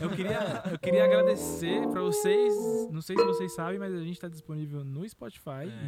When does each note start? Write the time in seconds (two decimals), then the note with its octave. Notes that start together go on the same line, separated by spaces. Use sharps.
0.84 F#3 C5
1.32 E2 D3
1.64 D3 D#3 F3 A#3 F#4
1.99 G#4
2.56 A#3 B3 A4
3.16 F4 A#4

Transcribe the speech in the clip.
Eu queria, eu queria agradecer pra vocês. Não sei se vocês sabem, mas a gente tá disponível no Spotify É.